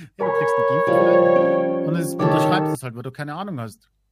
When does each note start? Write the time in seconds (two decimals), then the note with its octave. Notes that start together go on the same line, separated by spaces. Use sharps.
0.21 A#4 C#5 G#5 B5
0.87 F3 G3
1.36 C#4 G5
2.19 D#3 G4 A4 C#5 D6